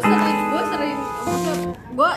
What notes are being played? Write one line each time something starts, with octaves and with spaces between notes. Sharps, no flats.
G#3 D4 D#4 G#4 A4 B4
F3 F4